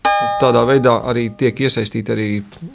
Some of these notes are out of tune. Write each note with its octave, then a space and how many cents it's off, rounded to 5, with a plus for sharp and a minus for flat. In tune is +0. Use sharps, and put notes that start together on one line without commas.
D#5 -40 G#5 -40